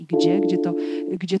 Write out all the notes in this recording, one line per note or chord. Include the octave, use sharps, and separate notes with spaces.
D4 E4 F4 A4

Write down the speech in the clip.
i gdzie, gdzie to, gdzie